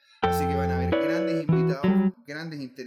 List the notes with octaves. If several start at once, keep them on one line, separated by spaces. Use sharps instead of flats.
F2 A4 G5
E4 B4 C#5 D5
E3 F#4
F#3 G3